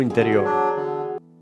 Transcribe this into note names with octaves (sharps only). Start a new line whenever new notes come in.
D3 G#4
F#4
G#4
F#3 D4
D3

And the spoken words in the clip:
interior.